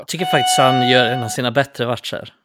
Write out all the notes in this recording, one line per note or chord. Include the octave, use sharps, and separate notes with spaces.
F#5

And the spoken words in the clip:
Jag tycker faktiskt han gör en av sina bättre matcher.